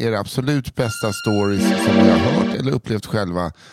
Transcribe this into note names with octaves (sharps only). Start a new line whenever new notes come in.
F6
G3 A#3 E4 G4 C#5 D5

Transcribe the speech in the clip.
era absolut bästa stories som ni har hört eller upplevt själva